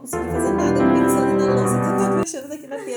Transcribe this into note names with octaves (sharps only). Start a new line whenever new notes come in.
E2 F4 A4
E2 E4 G4
G3
D4 F4
B2
G3 C4 E4
G3
G3
G3
B2
B2
G3
G3